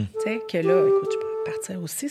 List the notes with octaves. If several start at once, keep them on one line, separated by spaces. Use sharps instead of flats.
A4
G4
A4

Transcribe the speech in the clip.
sais, que là, écoute, je pourrais partir aussi.